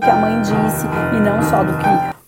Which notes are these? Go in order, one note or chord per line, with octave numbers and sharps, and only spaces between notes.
F1 G5
D#2 D#3
F1
D#2 D#3
F1 G5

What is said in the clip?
que a mãe disse, e não só do que